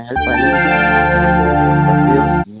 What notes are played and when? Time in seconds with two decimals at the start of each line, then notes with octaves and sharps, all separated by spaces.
0.16 D2 G5
0.34 A5
0.40 F3
0.46 G5
0.53 F5
0.64 D3 A5
0.71 G5
0.89 F3 G5
1.14 D2
1.39 D3